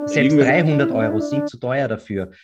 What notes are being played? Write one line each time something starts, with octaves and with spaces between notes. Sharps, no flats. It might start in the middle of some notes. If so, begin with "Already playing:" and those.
Already playing: D4
D4
D4
E4
C4
D4
E4
D4
D4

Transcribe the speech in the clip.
Selbst irgendwie- 300 Euro sind zu teuer dafür.